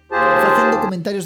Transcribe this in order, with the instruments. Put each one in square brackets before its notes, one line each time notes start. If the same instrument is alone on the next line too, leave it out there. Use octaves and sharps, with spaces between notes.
[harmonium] D#2 F4 G4 G#4 C5 A5